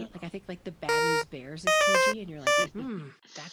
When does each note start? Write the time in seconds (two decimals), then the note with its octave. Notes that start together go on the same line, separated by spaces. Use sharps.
0.89 A#4
1.67 D#5
1.81 D5
1.95 C5
2.47 D5